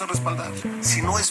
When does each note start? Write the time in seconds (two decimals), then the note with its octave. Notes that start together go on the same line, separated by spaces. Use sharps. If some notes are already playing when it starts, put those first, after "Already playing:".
0.14 B2
0.44 G2
0.64 A3
0.85 A#2
1.03 F2